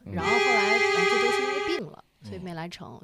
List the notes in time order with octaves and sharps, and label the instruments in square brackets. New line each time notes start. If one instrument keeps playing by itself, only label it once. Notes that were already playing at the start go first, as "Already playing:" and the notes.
[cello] G4 G#4